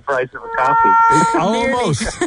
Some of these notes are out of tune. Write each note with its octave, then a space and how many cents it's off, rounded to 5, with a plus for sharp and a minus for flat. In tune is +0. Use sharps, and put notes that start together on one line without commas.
A#4 -35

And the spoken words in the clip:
price of a coffee. Almost.